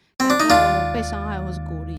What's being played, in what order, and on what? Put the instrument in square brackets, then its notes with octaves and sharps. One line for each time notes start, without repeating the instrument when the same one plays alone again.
[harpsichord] C4
D4
D#4
[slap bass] D#2 D#3 G#3 [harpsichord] D4 F4